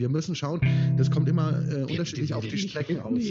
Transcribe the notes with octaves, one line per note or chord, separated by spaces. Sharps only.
C3 E3